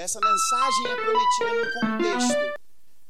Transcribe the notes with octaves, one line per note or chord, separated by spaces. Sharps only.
E6
C6
B4
A4
B5
A#4
G6
A3
F4
B3
D5